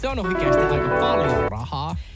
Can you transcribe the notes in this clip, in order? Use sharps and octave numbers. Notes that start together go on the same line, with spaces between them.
F#3 F#4
E4
F#3 D4 F#4
D3 F#4 A4
E2
D3 G4 B4
D3
B4
F#4 A4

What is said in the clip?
se on oikeasti aika paljon rahaa.